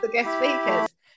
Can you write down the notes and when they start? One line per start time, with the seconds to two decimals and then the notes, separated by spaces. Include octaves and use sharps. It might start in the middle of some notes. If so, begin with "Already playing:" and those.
Already playing: G4
0.25 E4 B5
0.45 B5
0.66 A3 B5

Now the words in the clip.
the guest speakers.